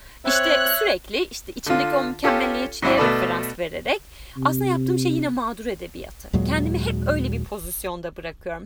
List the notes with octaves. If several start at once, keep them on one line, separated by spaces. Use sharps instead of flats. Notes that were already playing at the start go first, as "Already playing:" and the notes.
C4 C#5 E5 F#6
D3 F4
C#4 F4 G4 A4
G#2 F#3 D4 E4 F#4
B2 A3 A4 B4 D5
C3
D#2 A#2 F#3 G#3